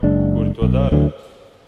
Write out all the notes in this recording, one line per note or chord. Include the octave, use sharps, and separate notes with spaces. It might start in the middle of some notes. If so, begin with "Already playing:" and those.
F#1 G#3 D4
B1
D2 D3 E3 F#3